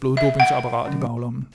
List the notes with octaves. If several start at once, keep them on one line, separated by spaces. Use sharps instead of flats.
E5
F#5
D3 F#3 C#4